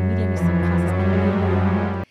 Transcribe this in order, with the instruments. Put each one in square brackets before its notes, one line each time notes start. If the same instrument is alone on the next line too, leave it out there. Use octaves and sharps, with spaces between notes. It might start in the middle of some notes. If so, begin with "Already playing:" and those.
Already playing: [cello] F#2
[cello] F2 [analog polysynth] E3
[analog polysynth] E3
F3
[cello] F#2 [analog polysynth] F#3
[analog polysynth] G3
G#3
G#3
[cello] F#2
[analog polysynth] F3
F#3
G3